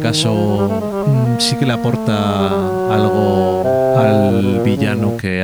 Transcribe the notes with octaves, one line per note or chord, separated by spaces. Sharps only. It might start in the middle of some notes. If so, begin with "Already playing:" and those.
Already playing: D#3
E3
F3
F#3
G3
A3
G#3
G3
G#3
A3
A#3
A3
G#3
G3
G3
F#3
C3
A#2
B2
A#2
B2
C#3
B2
A#2